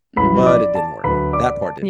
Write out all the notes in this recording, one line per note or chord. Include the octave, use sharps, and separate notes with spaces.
A1 A2 F#3 B4 B5
D5 D6
A5
D2 D3 F#3 B4 B5
D5 D6
A5